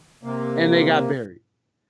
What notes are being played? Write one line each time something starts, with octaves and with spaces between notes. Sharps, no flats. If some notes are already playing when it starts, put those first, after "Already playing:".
C3 A#3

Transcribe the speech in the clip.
And they got buried.